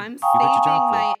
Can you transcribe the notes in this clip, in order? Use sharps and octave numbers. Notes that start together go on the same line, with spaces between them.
F5 G5 G#5 A#5 C#6 D#6